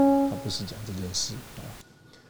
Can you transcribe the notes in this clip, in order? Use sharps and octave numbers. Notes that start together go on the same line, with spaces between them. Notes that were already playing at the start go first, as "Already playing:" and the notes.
Already playing: C#4